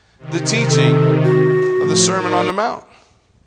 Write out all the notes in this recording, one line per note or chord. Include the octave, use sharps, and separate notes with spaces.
C3 D#3
A4
F#4
A2 F3
D#4 A#4 D5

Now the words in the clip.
the teaching of the Sermon on the Mount.